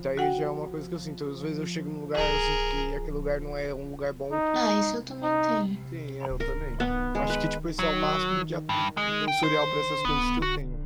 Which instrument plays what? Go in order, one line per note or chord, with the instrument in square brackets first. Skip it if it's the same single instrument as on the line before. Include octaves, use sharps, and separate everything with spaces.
[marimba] F#4 F#5 G5
[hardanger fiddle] G#4 A#4
[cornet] D#4
D#4
[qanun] A#4
B3
G#3
B4
[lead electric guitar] F#3
G2
G#3
G5
C5
B3
F#4